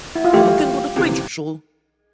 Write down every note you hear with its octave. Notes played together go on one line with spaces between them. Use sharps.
E4
F4
G2 E3 A3 G4
D2 C3 E3